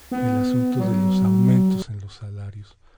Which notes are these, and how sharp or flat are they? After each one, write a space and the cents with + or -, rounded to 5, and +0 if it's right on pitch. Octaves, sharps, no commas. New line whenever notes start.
B3 +30
F#3 +35